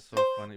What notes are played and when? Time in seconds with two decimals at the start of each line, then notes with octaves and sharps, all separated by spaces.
0.17 C5